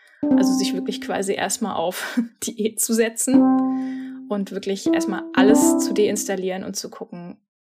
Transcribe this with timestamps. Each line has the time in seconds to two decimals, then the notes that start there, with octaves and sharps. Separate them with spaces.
0.23 D4
0.31 C4
3.34 C4
4.86 E4
5.37 C4
5.49 D4
5.62 E4